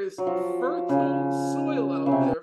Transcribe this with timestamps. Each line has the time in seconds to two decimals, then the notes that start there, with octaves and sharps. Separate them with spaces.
0.18 F#3
0.27 F3
0.89 C#3
2.06 C#3
2.11 C3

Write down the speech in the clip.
is fertile soil out there